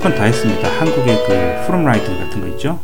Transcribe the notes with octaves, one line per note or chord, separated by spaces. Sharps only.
B2 A3 C#4
A4 C#5
A4 C#5
G#4 B4
A4 C#5
B4 D#5
A2 F#3 B3
A4 C#5